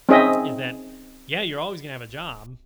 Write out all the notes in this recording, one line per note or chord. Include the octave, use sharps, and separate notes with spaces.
C4 C#4 D#4 G#4 D#5 E5